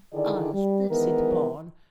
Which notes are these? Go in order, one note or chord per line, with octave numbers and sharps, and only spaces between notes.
D3 D#3 E4 G#4 D5
G3
D#3 E3 G#3 B3 A#4